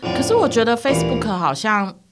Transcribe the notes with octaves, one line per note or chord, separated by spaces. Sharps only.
F2 A2 D3 D5 G5
D2 A#2 E3 G3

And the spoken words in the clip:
可是我觉得 Facebook 好像，